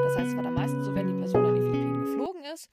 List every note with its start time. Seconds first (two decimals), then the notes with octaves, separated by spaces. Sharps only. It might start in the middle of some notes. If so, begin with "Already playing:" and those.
Already playing: C#3 B4
0.18 B3
0.57 C#3
0.96 F#3
1.34 B2 G#4
1.73 C#4